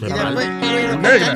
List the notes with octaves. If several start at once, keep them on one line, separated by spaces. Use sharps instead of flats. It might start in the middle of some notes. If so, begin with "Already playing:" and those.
C#4
F#3
C#3 A#3
C#3
B3 C#4